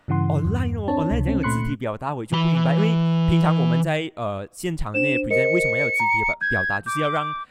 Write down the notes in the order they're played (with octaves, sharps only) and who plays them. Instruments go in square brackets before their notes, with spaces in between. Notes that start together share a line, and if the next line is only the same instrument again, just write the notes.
[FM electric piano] G2 C#3 E3 F#5 C6
E2 G2
C4 D4 C#5 A5
C#2 C3
C4 C#4
A#2 A3 B5 C6 F#6 C#7
[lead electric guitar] E3 B5
[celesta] D4 C5 [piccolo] E7
[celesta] A#4 C5 D#5 [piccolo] C#7
[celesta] A#5
[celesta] G6 [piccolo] G#6
[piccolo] D6 [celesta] G6